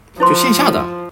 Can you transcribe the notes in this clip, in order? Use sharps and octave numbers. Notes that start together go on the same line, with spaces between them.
F3 E4 C5 C6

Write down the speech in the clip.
就线下的